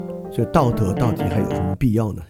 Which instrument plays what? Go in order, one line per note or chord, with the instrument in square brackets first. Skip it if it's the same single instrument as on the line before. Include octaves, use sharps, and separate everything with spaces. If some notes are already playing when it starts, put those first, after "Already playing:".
Already playing: [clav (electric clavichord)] F3 [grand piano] G3
[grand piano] C5
G4
D4
[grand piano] A#2 [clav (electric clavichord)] D#3
[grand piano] A3
F3
[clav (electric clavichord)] D3
[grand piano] A2 [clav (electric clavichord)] D#3
[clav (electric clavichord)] D3 [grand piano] A#3
[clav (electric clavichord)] D3
[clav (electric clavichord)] C3 [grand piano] G3
[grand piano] A#2 [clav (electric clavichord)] D3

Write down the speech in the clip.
所以道德到底还有什么必要呢？